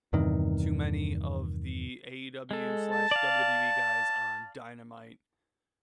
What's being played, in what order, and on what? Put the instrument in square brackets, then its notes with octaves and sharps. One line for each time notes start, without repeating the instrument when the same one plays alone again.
[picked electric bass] E2 G2 C3 D#3
[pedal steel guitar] G#3 A4
[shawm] A5
[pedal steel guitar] D5 F5